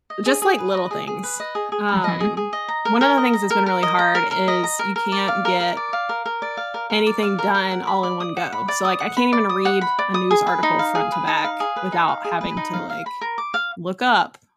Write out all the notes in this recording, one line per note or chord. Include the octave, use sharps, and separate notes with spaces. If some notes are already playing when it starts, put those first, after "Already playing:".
D#5
G#4
G#4
B4
D#5
G#4
G#4
B4
D#5
G#4
G#4
B4
D#5
G#4
G#4
D#5
A#5
A#4
A#4
D#5
A#5
A#4
A#4
D#5
A#5
A#4
A#4
D#5
A#5
A#4
A#4
D5
F5
A#4
A#4
D5
F5
A#4
A#4
D5
F5
A#4
A#4
D5
F5
A#4
A#4
F#5
B5
D5
D#6
F#5
B5
D5
D#6
F#5
B5
D5
D#6
F#5
B5
D5
D#6
G#4
B4
D#4
F5
G#4
B4
D#4
F5
G#4
B4
D#4
F5
G#4
B4
D#4
F5
F5
B5
A#4
D6
F5